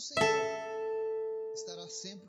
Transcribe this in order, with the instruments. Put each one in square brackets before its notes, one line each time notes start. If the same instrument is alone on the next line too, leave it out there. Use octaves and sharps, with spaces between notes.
[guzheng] A4 E5